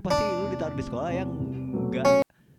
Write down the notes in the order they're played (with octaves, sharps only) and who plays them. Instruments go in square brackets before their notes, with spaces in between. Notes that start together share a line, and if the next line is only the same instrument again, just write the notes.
[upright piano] F1 [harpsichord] D4
[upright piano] E2 C3
F1
E2 C3
C2
B2 F#3 A3
[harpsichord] C#4